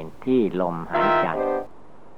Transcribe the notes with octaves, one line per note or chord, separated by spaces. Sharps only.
E2 D#3 F4 E5 G5 A#5
B3 D4 G4 C5 D#5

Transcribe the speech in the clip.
ที่ลมหายใจ